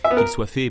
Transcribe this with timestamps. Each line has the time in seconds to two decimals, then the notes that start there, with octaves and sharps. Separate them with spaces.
0.04 E5
0.11 B3
0.17 A#4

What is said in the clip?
qu'il soit fait